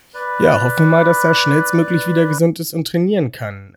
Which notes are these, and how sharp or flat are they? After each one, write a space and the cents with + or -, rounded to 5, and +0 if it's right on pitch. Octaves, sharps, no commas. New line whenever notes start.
B4 +0 D5 +0 B5 +0